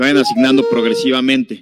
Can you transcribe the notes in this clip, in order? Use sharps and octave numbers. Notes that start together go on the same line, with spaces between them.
G4
G#5
E5
G4
A#4